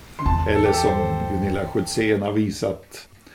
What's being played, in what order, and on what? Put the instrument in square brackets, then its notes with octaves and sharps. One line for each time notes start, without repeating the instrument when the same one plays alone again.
[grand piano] C6
[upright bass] E2 [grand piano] A5
[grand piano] A4
G4
A4
C5